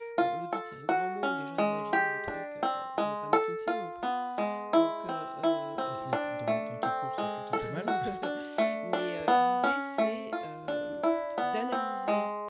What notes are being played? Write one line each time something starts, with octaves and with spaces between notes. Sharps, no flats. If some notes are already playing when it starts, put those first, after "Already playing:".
Already playing: A#4
F4
A4
F#4
C#4
G#3
G4
D4
C4
G#3
A4
F4
B3
G#3
E4
C4
E4
C4
D4
A3
C4
G#3
A4
F#4
D4
A3
D4
B3
C#4
A3
F4
D4
E4
B3
C4
G#3